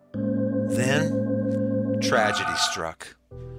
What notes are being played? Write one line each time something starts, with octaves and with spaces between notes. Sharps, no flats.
A2 G#3 A#3 C#4 C5
F5 F#5 A5 D6 D#6 F#6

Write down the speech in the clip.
Then, tragedy struck.